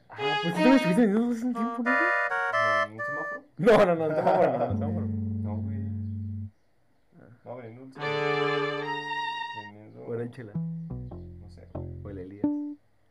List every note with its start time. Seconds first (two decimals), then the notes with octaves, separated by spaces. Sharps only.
0.20 G#4
0.57 D#4
1.55 A#3
1.86 B4 D5 D#5 F5
2.30 A#4 C#5 F#5
2.53 D5 E5 C6
2.99 D5
4.70 G2 A3
7.98 D3 G#4 A4 D5
8.84 A#5
10.55 E3
10.90 B1
11.11 F1
11.75 F1
12.44 D4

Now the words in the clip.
Ah, pues tú también estuviste vendiendo hace un tiempo, ¿no, güey? ¿No, ¿En un semáforo? No, no, no, no, no, no, no, no. No, güey. No, vendiendo dulces, no, güey. Vendiendo. O era el Chela, No sé, güey. o el Elías.